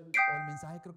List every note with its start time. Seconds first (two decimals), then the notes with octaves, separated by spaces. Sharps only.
0.14 G5 D#6 G6 B6 C7 D7